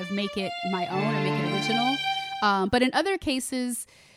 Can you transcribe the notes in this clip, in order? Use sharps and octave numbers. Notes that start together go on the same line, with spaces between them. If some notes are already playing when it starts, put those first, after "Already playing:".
Already playing: D5
F5
D3 A3 F4 A5
G5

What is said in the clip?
of make it my own or make it original. Um, but in other cases,